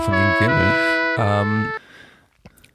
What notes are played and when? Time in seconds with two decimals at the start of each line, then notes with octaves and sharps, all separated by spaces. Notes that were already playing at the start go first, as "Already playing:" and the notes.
Already playing: E4
0.12 C#5
0.48 B4
1.18 A4